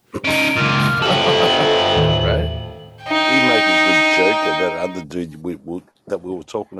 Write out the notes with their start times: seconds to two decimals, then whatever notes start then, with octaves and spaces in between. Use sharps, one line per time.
0.24 C#4 D#4 D7
0.56 C#2 A#2 F6
1.02 B1 F2 A3 G4 A4 F#7
1.96 D#2 A2 D#3
3.04 D#4 G5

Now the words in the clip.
Yeah. right? He make a good joke of that other dude we, we, that we were talking